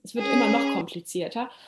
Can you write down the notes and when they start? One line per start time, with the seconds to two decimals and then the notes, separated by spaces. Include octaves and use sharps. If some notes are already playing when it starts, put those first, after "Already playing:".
0.18 C#4 G#4